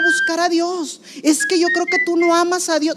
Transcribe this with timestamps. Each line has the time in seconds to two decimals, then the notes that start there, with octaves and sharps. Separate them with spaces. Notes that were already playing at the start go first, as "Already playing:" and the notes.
Already playing: G6
1.40 G#6
1.67 A#6
1.88 C7
1.94 B6
2.21 C7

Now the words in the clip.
buscar a Dios, es que yo creo que tú no amas a Dios.